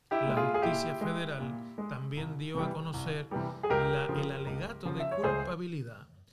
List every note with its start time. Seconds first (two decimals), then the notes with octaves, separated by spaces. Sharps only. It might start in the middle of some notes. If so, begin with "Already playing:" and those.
0.11 E4 G4
0.24 A#2 G#3
0.37 F4 G#4
0.54 G#4
0.62 A#2 E4 G4
1.01 G#3
1.40 A#2
1.78 G#3
2.17 C2
2.55 C3 E3 G3
2.93 C2
3.31 C3 E3 G3
3.63 G#4
3.70 C#2 G4 A#4
4.08 C#3 F3
4.46 C#2
4.85 C#3 F3
5.00 E5
5.11 C#5
5.24 C#2 G#4 C5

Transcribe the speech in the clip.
la justicia federal también dio a conocer la, el alegato de culpabilidad